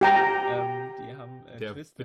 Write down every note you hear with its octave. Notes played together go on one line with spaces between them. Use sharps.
G4 G5 A#5